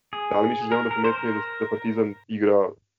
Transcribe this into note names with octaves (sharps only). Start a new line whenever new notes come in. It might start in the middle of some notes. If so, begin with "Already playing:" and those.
G#4
A#4
A#4
C5
A#4